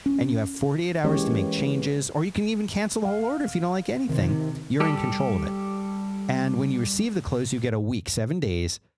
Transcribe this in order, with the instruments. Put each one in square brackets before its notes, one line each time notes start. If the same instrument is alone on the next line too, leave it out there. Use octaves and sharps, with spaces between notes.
[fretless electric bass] C#4
[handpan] E3 G#3 A#3 C#4 G4 C#5
F5
[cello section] C3 [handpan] D#3
[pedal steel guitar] G3 G4 A4